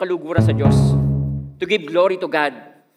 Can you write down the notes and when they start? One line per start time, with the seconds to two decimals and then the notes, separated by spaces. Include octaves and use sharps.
0.38 A2
0.65 D2 C#3 G#3